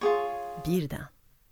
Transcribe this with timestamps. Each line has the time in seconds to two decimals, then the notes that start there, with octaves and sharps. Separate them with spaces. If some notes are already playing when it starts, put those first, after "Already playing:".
0.01 F4 G#4 C#5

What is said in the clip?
Birden